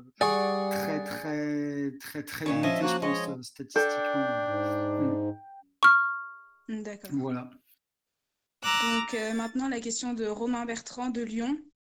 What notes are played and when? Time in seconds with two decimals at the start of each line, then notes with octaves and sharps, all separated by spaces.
0.21 G3 G#4 D5 F#5 C#6
2.46 A#2 D#3 C#4 C#5
2.63 F3 C#4 D#5 E5 G#5
2.82 A#3 F#4 F#6
3.02 G#3 C#5 D#5
3.76 D4 A4 G5
4.45 G#2
5.83 C#6 F6
8.63 A#5 D6 E6 F#6
9.11 A6